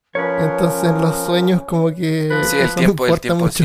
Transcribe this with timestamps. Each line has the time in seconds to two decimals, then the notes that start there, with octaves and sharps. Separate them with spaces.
0.15 F3 C#4 A#4 B4 C#5
2.30 F3 B4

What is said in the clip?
Entonces los sueños como que sí el eso no tiempo el tiempo mucho.